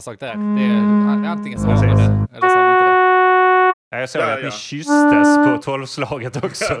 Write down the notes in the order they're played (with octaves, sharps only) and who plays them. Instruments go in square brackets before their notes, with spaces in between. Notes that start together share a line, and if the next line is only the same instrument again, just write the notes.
[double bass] G#3
G#1 G#2
[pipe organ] F#4
[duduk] D4